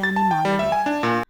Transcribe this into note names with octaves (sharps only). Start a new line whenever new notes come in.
A6
A5
G5
G3
E5
G#5
D4
A#2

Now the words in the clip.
a animalelor.